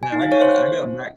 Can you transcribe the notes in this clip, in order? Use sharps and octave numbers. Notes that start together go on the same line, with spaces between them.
G#5
D#4
F5
C#5
C5